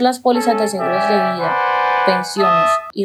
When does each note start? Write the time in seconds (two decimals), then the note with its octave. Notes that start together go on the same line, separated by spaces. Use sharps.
0.33 C#4 A4
0.79 C#4 G4 D5 E5 G#5
1.40 B4 C5 D5 F#5 G#5
2.38 E5 A5 D#6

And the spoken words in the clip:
las pólizas de seguros de vida, pensiones y